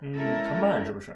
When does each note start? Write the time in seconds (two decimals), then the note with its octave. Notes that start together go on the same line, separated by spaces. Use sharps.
0.17 G#3 C#4 E4 A4 A#4